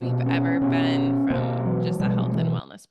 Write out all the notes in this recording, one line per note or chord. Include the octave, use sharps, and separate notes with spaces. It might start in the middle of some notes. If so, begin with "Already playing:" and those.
Already playing: B2 A#3 C4
B3 C#4
B2 B3 C#4
B2 A#3 C4
E3 F#3
B2 F3 G3
F#3 G#3
E3 F#3